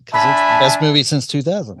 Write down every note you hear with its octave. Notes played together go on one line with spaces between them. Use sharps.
D4 E5 G#5 A5 B5